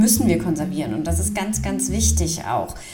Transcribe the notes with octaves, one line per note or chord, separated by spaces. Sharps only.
G2
A1
F#3
G3
E2
G#3
C2
C4
D2
D#2
E3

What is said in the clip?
müssen wir konservieren. Und das ist ganz, ganz wichtig auch.